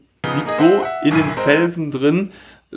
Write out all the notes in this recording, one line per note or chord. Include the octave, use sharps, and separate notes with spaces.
C#3 F3 B3 D#4 G7
A#3 D#4 G#4 D#5
C4 C5 E5 F#5
E5 F#5
G1 F#2 A#2 E4 D#7
G#3 C4 A#4 C5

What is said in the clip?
liegt so in den Felsen drin.